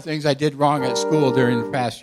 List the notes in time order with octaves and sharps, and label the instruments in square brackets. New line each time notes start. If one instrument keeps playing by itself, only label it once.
[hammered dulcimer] G3 D4 G4 [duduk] A#4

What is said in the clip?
things I did wrong at school during the past